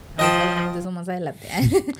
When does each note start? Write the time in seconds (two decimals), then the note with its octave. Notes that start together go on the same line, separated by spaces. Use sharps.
0.19 F3 D#5 G5 A5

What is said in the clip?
Ahorita hablamos de eso más adelante.